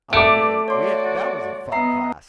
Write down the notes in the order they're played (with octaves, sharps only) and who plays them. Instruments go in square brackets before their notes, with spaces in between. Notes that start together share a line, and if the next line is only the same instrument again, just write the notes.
[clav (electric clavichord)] A3 [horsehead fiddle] A4 D5 [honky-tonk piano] D6 D7
[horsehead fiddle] F#4 D5 [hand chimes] C#5 C6
[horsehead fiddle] B3 D#5 [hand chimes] E5 A#5 C7